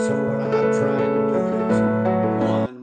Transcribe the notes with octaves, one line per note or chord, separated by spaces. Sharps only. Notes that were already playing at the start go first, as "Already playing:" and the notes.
Already playing: A3 B4
C#3
C#3
A3
A4
A3 B4
C#3
C#3 A4
A3
F#3
A3
A4
A2 B4
A2
F#3 F#4
A3 E4
A2 C#4